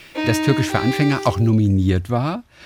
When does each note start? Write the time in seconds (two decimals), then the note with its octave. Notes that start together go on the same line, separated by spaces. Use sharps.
0.15 D#4
0.71 G4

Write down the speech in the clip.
dass Türkisch für Anfänger auch nominiert war